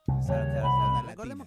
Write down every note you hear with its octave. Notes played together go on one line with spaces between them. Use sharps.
C2
D#2 C#3 G3 C#5
C2 B5